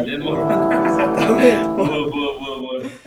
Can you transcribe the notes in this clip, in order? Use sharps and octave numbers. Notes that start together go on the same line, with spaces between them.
A1 D#2 A2 D3 E3 E4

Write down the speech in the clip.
Ainda demorou. Exatamente, pô. boa, boa, boa, boa.